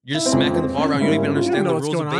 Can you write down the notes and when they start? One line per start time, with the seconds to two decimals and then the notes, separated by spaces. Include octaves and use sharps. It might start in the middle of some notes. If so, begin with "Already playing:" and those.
0.14 E4
0.26 C4
0.32 F2 C#3 F3 G#3 C#4
0.55 C4
0.77 C#4
0.96 C#4
1.00 G#2 G3 A#3 E4
1.18 C#4
1.35 F4
1.53 G4